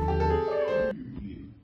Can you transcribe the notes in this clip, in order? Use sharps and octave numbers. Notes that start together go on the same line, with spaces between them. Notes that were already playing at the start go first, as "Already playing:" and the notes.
Already playing: D#2 D3 F3 A4
G4
A4
G#4
D5
C5